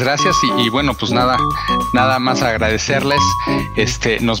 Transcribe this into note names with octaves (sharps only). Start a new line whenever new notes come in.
D3 C#6
D6
C#6
G3 D4 F#4
C#2
B2 G3 C#4
C#6
D3 D6
F#3 B3 C#6
A2 D6
G3 C#4 E4
E2
B2 G3
B5
F#2 C#6
C#3 G3 C#4 E4
B2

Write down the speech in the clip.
gracias y, bueno, pues nada, nada más agradecerles. Este, nos